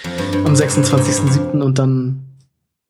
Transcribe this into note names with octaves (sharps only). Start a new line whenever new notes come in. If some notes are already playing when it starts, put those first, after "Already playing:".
F2
G2
G2
G#2
G2
G#2
G2
G#2
G2
G#2
G2
G2
F2